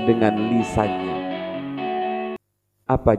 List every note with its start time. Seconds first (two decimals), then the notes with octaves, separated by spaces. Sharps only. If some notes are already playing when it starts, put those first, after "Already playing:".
Already playing: F#4
0.13 F#2
0.37 F#2 F#4
0.60 F#2 A4
0.78 A4
0.83 F#2 F#4
0.99 F#4
1.07 F#2
1.15 C#4
1.31 F#2 E4
1.54 C#3
1.78 A3 F#4
2.01 A3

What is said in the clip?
dengan lisannya. Apa